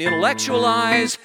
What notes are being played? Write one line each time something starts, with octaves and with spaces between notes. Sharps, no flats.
A2 A6 C7
A2
B3 B6 D7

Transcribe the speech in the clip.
intellectualize